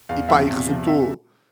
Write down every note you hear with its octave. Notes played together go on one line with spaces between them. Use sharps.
E2 F5
C3 F3 E5 G5
E2
C3 F3
F2 E5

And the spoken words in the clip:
e pá, e resultou